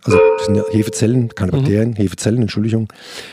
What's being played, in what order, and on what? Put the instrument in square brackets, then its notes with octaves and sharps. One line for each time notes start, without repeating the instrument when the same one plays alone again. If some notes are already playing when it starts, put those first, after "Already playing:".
[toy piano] A4 C5 A#5